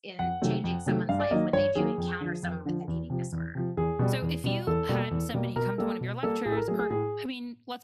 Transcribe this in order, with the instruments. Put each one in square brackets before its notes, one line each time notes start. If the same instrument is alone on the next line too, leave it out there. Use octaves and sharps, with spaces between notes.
[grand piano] F2 F#5
C3 D#3 F#3 A3
F2
C3 D#3 F#3 A3
G2 F5
D5
D#3 F#3 A#3 D#5
G2 C#5
D#3 F#3 A#3 G#4
F2
D3 F3
F2
D3 F3
E2
C3 F3
E2
C3 F3
E2 G#4
B2 G3
E2
B2 G3
E2 A4
B2 G3 A#3
E2
B2 G3 A#3
B2 A#4
G3 A#3 A4
B2
G3 A#3 A4
A2 G#4
A4
A#4
F#3 G#4
A3
G#4
A2 G#4